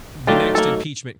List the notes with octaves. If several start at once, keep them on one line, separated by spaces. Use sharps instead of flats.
F#3 A3 D4 D#4 F4 G4
A#3 A4